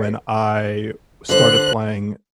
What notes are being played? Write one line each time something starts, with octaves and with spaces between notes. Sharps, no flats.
D3 C5 F#6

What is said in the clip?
when I started playing